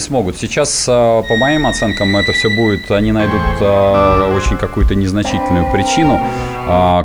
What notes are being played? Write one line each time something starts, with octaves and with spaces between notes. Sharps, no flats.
A#6
B6
E2 A2 G#4 C5 G5 C#6
B3 D#5
D2 G2 D4 D6 E6
F#4 G#4 C5
C4 D4 B4
A#4
B2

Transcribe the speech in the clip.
смогут. Сейчас, а, по моим оценкам, это все будет, они найдут а, очень какую-то незначительную причину, а,